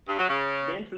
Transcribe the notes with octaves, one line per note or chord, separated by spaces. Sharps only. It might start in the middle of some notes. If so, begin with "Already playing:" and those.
G2
F#3
C#3